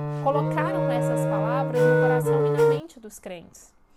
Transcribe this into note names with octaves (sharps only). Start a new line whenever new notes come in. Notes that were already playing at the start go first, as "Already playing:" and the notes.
Already playing: D3
D#3 A4
C5
C5
C#5
D#3 B4
D3 A#4
A4
A#4